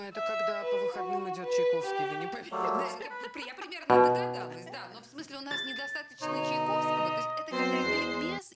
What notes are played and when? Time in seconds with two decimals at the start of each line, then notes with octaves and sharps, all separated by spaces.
0.14 E5
0.63 B4
0.92 F#4
1.43 B4
1.84 G4
2.51 F#3 G3 A3 A#3
2.88 A5
3.10 B4 B5
3.90 B2
5.51 A6
6.21 B2 D3 D#4 C#5
6.56 D#5
7.51 F#3 B3 C4 C5 C7
7.81 E2 G#3